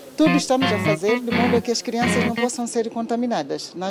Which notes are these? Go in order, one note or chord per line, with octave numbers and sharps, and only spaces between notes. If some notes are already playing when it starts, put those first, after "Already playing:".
F3 F4
G#2 F3 F#3 F4
D#3 D#4
B3
F#2 F3 G#3 B3
F#2 F3 G#3 A#3
B3
A#3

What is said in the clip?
tudo estamos a fazer de modo a que as crianças não possam ser contaminadas na